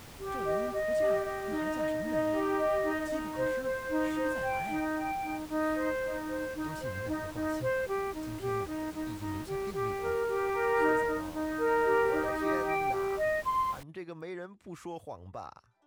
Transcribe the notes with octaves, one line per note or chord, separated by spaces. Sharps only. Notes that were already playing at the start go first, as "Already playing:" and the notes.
G4
D#5
D#5
G4
D#5
D#4
D#5
D#4
G4
D#5
D#4
D#4
C5
C5
D#4
C5
G5
D#4
G5
D#4
D#4
C5
D#4
C5
D#4
C5
D#4
D#4
C5
G4
D#4
G4
D#4
D#4
D#4
G4
G4
A#4
G4
A#4
D#4
D#4
D#4
A#4
G4
D#4
G4
G5
G4
D#5
C6